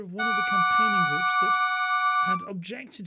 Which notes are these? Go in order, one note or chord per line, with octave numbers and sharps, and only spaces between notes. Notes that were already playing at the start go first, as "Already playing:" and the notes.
F#5 D6